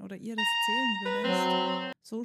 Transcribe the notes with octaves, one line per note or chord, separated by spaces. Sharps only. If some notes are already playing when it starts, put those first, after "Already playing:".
A#5
B4
F#3 C4